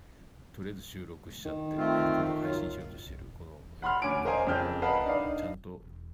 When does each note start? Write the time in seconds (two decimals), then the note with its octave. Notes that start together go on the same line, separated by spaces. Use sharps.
1.45 D#3
1.77 A3 C4 F4
2.42 F#3 F4
3.82 F#5 B5 C6 F6
4.02 D2 C#4 G#5 D6 D7
4.25 A#4 C5 D#5 F5 G#5
4.47 F2 C#3 C4 F6 G6
4.82 A#4 B4 D#5 F5 F#5 A5
5.05 D4 D#4 D5 D#5 F5